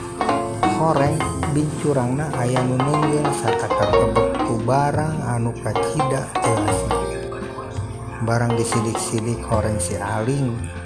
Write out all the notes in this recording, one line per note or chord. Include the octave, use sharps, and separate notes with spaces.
F#4
C#4 F4
D#4 F#4
C#4 F4
G#3
F#3
F3
F#3
G#3
F4
D#4 F#4
F4 G#4
F#4 A#4
G#4 C5
D#5
A#4 C#5
A#4 C#5
C#4
C4 D#4
A#3 C#4
C4
F#4
C#4 F4
D#4
A#3 C#4
A#3 C#4
A#3
G#3
F#3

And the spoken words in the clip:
horeng bincurangna aya nu nenggel satakar kebekku barang anu kacita teasna barang disidik-sidik horeng si aling